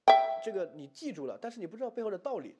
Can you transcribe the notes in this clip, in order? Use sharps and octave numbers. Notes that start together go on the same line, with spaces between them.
E5 G5